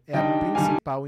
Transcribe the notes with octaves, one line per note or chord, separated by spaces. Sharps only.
D#3 G3 D4 D#5 G5
D#3 G3 D4 F5 G#5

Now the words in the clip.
é a principal